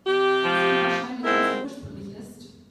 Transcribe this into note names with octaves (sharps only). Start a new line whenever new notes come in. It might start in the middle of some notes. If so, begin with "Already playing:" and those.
C3 G4
F3
G#2 C4 E4 A#4